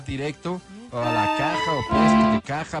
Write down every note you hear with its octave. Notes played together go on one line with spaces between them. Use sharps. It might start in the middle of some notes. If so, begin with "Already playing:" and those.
D#4 A5
A4 B5
D2 E4 F4 G4